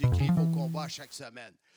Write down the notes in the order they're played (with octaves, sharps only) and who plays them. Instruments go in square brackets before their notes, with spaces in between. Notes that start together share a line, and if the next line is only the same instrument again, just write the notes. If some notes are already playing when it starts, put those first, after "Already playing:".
[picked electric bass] B2
F2
C#3
F3
E3